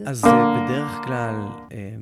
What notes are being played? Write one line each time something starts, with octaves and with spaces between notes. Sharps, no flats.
D3 A#3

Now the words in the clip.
אז uh, בדרך כלל uh,